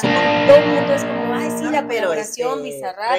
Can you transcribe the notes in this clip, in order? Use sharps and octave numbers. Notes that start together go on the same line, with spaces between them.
A#3 D4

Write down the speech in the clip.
Supongo. todo el mundo es como, ay, sí, No la colaboración este, Bizarrap.